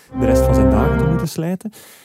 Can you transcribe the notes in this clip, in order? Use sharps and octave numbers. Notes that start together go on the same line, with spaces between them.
C2 C3 C4
A#3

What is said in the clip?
de rest van zijn dagen te moeten slijten.